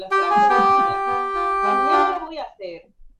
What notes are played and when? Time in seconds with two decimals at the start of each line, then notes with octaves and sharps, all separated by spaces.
0.11 G4 G5
0.21 F4
0.30 G#4 G#5
0.49 B3 G4 G5
0.78 F4
1.06 B3
1.35 F4
1.63 G#3
1.91 D4 F4